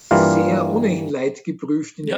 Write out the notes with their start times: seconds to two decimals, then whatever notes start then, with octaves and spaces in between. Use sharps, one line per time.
0.11 G2 E3 G3 A#3 F4 F5